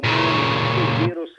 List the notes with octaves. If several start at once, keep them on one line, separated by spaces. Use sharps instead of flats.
A#2 C#3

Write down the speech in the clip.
muri, il virus